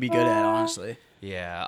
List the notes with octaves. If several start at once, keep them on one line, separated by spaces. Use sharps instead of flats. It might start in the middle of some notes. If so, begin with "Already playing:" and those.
E4